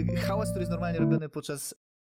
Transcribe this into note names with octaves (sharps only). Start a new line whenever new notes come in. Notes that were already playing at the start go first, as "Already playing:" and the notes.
Already playing: A1 A2 F3 A#3
C5
D5
D3 A3 E4